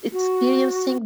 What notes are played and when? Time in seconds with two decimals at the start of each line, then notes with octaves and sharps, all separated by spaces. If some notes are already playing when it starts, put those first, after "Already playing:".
0.13 F#4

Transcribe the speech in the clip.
experiencing